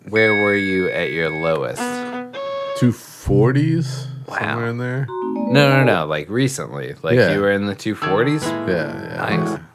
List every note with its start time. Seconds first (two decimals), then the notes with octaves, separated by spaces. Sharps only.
0.16 G#6 C#7
1.77 B3
2.33 C#5
3.26 C3 D#3
5.08 F#4 A#5 C6
5.22 A3 C4 D#4
5.36 G#3 A#3 D5
5.47 B4
5.64 D4 D5 G#5
5.80 F#4 G4 A4 A#4 D5 D#5
8.02 D#3 A4 D5 E6 G#6
8.42 A2 G#3 A#3 E4 B4
9.29 A2 E3 G#3 F#4 F#5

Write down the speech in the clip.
Where were you at your lowest? 240s Wow. somewhere in there. No, no, no. Like recently, like Yeah. you were in the two forties. Yeah, yeah, Nice. yeah.